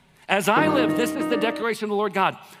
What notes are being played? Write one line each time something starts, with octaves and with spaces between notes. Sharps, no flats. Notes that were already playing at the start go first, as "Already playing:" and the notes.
G2 D#3 D#4
D#4
D#4
D#4
D#4
D4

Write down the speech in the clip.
as I live, this is the declaration of the Lord God.